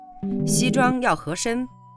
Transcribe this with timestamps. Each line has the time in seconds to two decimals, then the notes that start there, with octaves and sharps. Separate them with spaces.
0.23 G3
0.31 B3
0.40 D#3
0.48 G#3
0.57 E3